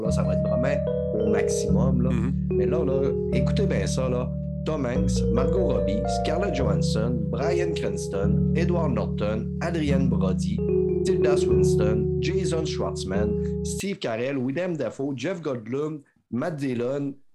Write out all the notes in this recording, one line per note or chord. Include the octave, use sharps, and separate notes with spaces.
D#2 D3 F#3 D#5
D#5
D#5
D5
B4
A#4
G#4
D2 D3 F#3
F#4
G#4
D2 D3 F#3 D5
B1 A#2 F#3 B4
A#4
B4
D5
D5
F5
D#5
D#2 D3 F3 B4
G#4
D#2 D3 F#3
D#2 D#3 F#3
G#4
F#4
F4
F#4
F#4
F4
D#2 D3 F3 F#4
D#2 D#3 F#3 G#4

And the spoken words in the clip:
Là, ça va être vraiment au maximum. Là. Mais là, là, écoutez bien ça. Là. Tom Hanks, Margot Robbie, Scarlett Johansson, Brian Cranston, Edward Norton, Adrienne Brody, Tilda Swinton, Jason Schwartzman, Steve Carell, Willem Dafoe, Jeff Goldblum, Matt Dillon,